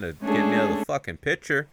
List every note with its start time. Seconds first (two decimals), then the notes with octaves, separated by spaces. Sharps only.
0.22 G#3 A3 C#4 D4 G#4 A4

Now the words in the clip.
to get me out of the fucking picture.